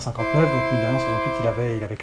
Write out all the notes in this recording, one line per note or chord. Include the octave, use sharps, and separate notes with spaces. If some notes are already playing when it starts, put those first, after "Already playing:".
E4 C5 C6 D6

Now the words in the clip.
59, donc mine de rien, 68, il avait, il avait